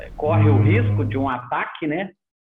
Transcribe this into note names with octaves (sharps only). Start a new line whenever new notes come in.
G#2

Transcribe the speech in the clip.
corre o risco de um ataque, né?